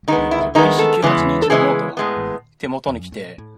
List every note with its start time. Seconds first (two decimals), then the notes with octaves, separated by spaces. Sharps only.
0.08 D#3 G#3 B3 D#4
0.31 E4
0.55 D#3 G#3 B3 D#4
0.79 A4
1.02 C#3 E3 G#3 B3
1.42 A4
1.50 C#3 E3 G#3 B3 G#4
1.97 A2 G#3 B3